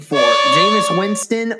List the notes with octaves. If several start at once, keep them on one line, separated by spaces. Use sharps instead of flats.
C#5 D5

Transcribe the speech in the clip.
for? Jameis Winston